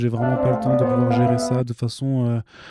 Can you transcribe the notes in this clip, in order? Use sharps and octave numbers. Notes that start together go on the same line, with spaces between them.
F5
D4 E5
C4 D5
A3 F5
B3 D5
B3 C5
C5
F5
E5
E5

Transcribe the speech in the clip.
j'ai vraiment pas le temps de pouvoir gérer ça de façon euh,